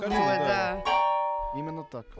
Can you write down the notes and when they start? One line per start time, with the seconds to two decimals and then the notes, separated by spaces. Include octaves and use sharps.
0.10 F#4 B4 D5 G#5
0.85 D5 G5 A#5 C#6